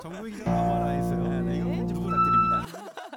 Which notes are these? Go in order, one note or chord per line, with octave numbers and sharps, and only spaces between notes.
A#1
E6